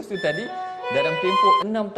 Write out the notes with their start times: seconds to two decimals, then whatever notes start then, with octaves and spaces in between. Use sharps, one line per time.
0.15 A6
0.49 F#4
0.81 B4
1.27 C6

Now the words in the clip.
tu tadi. Dalam tempoh 6